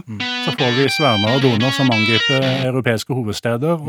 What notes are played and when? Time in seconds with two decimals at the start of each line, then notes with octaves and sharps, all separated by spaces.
0.20 B3
0.59 D3
0.89 G5
1.27 A#3
1.41 C3
1.60 C#4
1.92 E4
2.20 A#4
2.42 B1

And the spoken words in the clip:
Mm. Så får vi svermer av droner som angriper europeiske hovedsteder Mm.